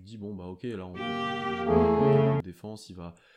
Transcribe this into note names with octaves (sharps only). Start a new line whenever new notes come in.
A#3 G4
E2 A3 A#3 G#4
C#3